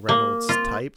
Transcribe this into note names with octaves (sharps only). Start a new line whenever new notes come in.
A#3
F4